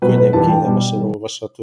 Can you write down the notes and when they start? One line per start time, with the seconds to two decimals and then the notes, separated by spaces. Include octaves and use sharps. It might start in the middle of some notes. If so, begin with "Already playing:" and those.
0.02 B2 F#3 B4
0.18 B4
0.33 G2 E3 G3 A5
0.49 G5
0.64 B2 G3
0.95 D#3 G3